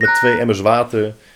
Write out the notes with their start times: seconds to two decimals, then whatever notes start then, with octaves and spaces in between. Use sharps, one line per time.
0.01 A#6
0.04 F#6
0.08 A#5